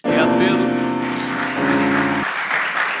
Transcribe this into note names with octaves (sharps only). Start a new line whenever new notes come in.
E2 C3 F3 A#3 D4
F#2 D3 F3 G#3 C#4